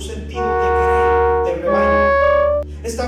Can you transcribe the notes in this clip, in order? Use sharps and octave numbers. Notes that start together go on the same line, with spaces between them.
F#4 A#4
G#3 C#5
D5